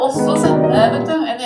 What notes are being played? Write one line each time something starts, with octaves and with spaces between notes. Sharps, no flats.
D#3 G#3 B3
B4
C3 D#3 F#3 A#3 A#4
D5
D#5
A#2 G3 B3 E5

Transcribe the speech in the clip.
også sende vet du, en